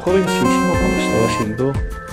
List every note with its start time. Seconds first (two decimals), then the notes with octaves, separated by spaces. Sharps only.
0.09 F#3 D#4
0.26 F#3 A#4
0.44 C4 C5
0.63 C4
0.80 F#3
0.97 D#4
1.15 A#2